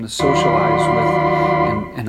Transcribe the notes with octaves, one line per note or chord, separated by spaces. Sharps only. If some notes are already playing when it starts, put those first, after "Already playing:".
D#2 F#3 F4 D5 B5 C6